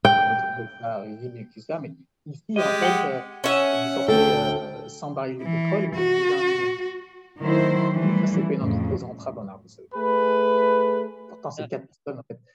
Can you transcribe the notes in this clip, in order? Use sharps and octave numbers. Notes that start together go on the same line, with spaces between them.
G5
G#3 G4 D#5
F#5 G5
C#4 E5 F#5
D2 A4 G5
E3
F#4
D#3 F#3 A3 E4 C5
E3 G3 A3
F2 A2 C#3
A3 G#4 B4